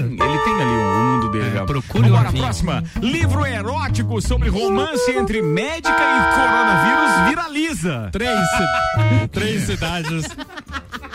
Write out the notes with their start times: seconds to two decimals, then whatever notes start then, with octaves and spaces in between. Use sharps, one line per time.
0.20 A4 D5 A#5
1.96 A#2
2.29 E2
2.60 E3
2.96 A#3
3.20 F#2
3.89 G#2
4.24 B1
4.60 G4
4.92 B4
5.15 G4
5.33 A4
5.85 E4 A#4 G5
8.26 E5 F#5
8.97 A2 D#4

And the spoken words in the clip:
tem, ele tem ali um- o mundo dele. É, procure o Vambora, Arvinho. próxima. Livro erótico sobre romance entre médica e coronavírus viraliza. Três, três cidades.